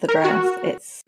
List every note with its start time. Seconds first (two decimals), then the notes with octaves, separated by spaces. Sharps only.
0.09 A#4
0.25 F#4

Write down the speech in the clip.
the dress. It's